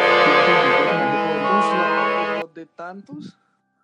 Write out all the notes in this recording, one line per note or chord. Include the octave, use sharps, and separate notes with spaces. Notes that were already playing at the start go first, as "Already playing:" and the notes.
Already playing: D3 F3 G#3 B3 D5
A2 E3 G#3
C#5
C5
C#5